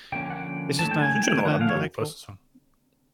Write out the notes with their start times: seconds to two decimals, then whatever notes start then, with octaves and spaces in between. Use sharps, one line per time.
0.12 D3 F3 A#3 C#4 G5
0.30 F#5
0.35 G5
0.79 D#3 F#3 A3 A5
0.91 G5
1.01 G#5
1.23 G5
1.45 D3 F3 A3 F#5
1.61 F5
1.69 C#5